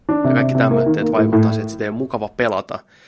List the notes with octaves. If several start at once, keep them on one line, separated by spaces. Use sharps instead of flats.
D4
C3
C3
C3
A#3
D#3
A#3
A2
A2